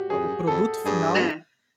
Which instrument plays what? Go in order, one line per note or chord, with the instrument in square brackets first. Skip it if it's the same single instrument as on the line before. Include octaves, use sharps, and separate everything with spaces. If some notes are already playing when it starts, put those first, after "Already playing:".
Already playing: [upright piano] F#4 G4
[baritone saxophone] F#2 [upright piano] G#4
[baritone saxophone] F2
F#2
[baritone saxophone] F2 [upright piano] A4
[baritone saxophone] G2 [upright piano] G#4